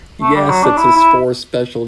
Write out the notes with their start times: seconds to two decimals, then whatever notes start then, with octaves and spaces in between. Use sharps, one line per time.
0.22 A3
0.35 G3
0.49 F#3
0.63 D4
0.77 E4
0.96 E4